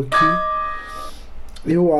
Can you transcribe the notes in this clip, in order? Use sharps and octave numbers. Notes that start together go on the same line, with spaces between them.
D#5 D6 G#6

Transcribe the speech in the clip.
aqui eu